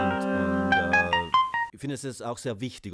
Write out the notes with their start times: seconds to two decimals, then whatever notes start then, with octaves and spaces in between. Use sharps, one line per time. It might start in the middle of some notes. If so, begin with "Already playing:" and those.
Already playing: G3 C4
0.11 A#4
0.72 G5
0.93 G#5
1.13 A#5
1.34 C6
1.54 A#5